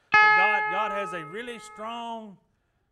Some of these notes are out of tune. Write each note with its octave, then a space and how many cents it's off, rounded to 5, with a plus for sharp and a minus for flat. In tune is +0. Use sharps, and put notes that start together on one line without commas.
G#4 +40